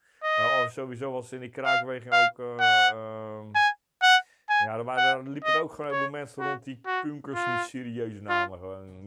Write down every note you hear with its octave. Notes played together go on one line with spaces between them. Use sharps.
D#5
F5
F5
F#5
G#5
F#5
G#5
F#5
D#5
C#5
F#4
F#4
F4
F4